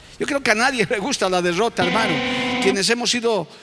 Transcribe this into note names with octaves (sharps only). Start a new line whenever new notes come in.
B3 C4